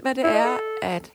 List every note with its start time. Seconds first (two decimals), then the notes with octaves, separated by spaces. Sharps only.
0.24 E4
0.34 D#5
0.44 A4